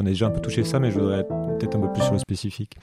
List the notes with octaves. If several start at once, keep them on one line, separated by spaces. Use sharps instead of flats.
E2 D5
A3
E3
C4
A3 D4
A3 D5
E2 E5
A3
C4
G3
C3 D5